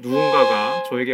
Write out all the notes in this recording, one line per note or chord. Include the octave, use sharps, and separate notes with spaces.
C5 G#5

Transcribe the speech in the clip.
누군가가 저에게